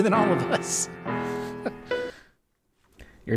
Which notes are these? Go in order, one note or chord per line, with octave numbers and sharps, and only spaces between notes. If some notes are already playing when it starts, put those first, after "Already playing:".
Already playing: A4
E2 C3 F3
E2 B2 G#3
B4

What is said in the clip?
than all of us. you're